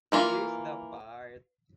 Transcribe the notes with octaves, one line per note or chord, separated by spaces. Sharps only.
E3 A#3 F4